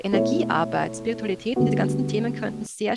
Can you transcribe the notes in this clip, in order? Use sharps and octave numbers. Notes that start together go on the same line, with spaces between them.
B2 A3 E4 A4 C#5
D2 D3 G3 B3 F#4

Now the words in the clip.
Energiearbeit, Spiritualität und diese ganzen Themen könnten sehr